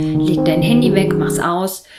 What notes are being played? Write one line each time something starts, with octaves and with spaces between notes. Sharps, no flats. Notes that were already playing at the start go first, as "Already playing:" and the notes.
Already playing: D#3
D#3
C4
D#3
F#4
F#3 G#4
F#3 C#4